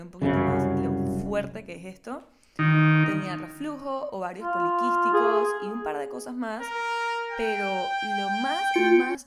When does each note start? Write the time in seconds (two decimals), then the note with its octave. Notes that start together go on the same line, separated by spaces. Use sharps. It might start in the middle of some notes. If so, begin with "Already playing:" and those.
0.22 C2 F#2 C#3
2.59 D#3
4.39 F4
5.14 G#4
5.34 G#4
6.61 A#4
7.31 G5
8.74 F4 C#7